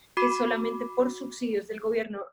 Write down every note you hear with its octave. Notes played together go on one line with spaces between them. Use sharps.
F#4 B5 D6 C7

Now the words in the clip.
que solamente por subsidios del gobierno